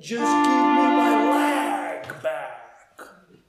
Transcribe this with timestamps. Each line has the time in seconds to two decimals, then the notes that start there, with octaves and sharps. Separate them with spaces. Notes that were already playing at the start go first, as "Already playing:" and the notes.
0.18 D4 F4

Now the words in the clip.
Just give me my leg back.